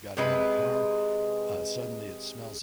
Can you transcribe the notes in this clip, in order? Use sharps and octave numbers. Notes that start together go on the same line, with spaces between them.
C3 G#3 B4